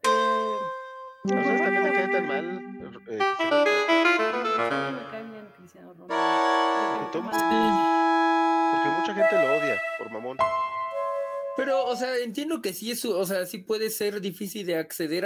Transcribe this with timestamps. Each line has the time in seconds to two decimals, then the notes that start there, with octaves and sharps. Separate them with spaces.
0.04 C5
1.25 G3 B3 G4
3.20 G4
3.39 E4
3.51 D4
3.65 G#4
3.88 E4
4.05 F4
4.19 A3
4.33 B3
4.45 A4
4.58 A#2
4.70 C#3
6.10 E4 A#4 C#5 D5 F#5 A5
7.32 E4 G#5
9.19 E5
10.39 E5 C6
10.92 C#5
11.69 F#5